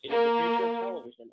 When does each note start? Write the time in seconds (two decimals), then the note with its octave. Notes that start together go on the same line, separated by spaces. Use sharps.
0.10 A#3